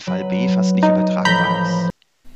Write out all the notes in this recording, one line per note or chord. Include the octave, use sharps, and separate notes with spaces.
F#3 B4
D#4
A1 F3 A#5 B5 G6